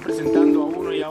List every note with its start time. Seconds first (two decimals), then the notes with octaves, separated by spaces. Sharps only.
0.08 E4 A4
0.26 E4 A4
0.35 D4 G4